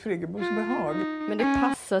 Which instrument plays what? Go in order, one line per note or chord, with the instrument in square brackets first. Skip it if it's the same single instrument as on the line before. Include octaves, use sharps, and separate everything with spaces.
[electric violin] F4
D#4
C#4